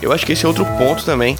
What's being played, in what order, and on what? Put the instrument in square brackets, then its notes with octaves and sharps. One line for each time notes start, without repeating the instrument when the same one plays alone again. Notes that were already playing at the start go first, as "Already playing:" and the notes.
[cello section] A2
[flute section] E5 G#5 E6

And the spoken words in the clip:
Eu acho que esse é outro ponto também.